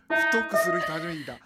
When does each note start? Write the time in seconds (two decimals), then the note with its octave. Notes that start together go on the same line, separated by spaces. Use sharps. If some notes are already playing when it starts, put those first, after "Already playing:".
0.10 D#4 E4 E5
0.54 D#5 E5